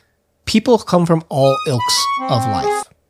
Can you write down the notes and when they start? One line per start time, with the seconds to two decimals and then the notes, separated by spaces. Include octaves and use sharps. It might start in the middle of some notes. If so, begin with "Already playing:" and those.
1.44 D#6
1.79 B5
1.97 C#6
2.19 C4
2.63 G#4